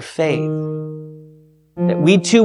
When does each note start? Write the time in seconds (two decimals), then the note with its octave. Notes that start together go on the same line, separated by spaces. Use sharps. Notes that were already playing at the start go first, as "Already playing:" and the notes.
0.21 D#3
1.77 F3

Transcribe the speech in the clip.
faith that we too